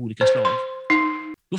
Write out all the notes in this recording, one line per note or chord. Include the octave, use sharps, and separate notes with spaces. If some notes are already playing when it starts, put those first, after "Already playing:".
C5
C6
D#4